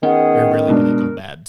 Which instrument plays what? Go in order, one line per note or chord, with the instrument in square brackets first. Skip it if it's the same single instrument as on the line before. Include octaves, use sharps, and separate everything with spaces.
[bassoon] D#3 [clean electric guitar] B3 C#4 G5 [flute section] G#4 F#5
[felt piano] B2 G#3 D4 [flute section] A#4